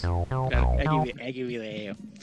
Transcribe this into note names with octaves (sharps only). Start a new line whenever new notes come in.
F2
C3
B1
D#3